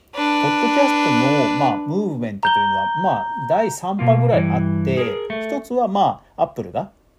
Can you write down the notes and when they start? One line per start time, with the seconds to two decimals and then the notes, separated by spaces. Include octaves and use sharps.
0.15 D4 B4
2.43 A#5 G6 G7
3.99 B2 A#3 F4
4.33 G2 E3
4.97 G#4 A#4
5.30 A3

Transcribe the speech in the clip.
ポッドキャストの、まあ、ムーブメントというのは、まあ、第3波ぐらいあって一つはまあアップルが